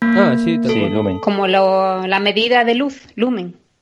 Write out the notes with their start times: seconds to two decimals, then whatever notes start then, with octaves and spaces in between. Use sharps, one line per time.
0.02 A#3
0.69 A4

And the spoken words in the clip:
Ah, sí, tal cual. Lumen. Como lo, la medida de luz, Lumen.